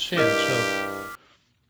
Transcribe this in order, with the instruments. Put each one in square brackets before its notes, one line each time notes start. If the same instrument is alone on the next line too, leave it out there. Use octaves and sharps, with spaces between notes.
[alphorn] G2 [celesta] E4 A#4 D#5 [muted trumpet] G4 [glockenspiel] D6 F6 B6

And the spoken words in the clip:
sin. So